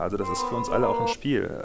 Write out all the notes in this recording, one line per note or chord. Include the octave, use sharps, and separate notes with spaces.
C4 A#4
B3 B4
B4
A4
B3 A#4
A#3 B4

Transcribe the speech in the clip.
Also das ist für uns alle auch ein Spiel.